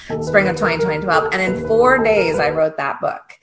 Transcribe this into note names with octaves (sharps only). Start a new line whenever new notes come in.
D#2 D#3 A4
B4
B4
A#4
A#4
A4
D#2 D#3 B4
B4
A4
A4
A#4
B4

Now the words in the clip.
spring of 2012. And in four days, I wrote that book